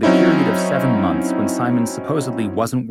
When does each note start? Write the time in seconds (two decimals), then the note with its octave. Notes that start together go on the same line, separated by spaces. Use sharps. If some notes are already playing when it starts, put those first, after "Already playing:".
0.03 F#3 C4 C#4 D#4 E4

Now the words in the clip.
the period of seven months when Simons supposedly wasn't